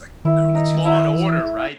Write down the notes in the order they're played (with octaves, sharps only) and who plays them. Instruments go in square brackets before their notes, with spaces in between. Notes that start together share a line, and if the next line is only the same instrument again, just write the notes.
[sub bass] D#3 [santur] E4
[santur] D#4
E4
[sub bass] E3